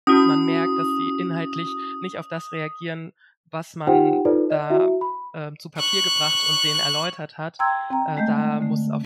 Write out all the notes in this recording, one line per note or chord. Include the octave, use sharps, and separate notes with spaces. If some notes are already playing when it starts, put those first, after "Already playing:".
C#4 E4 F#4 D#6
D#4 F4 G4 C5 F#5 G5
D#4 F4 A4 B4 C5 D5
D5 D#5
E4 F#4 E5
B5
C#6 F#6
G5 A#5 C6 E6 G#6
C4 G5 A#5
G#3 A3 D#5 G6
D3 A3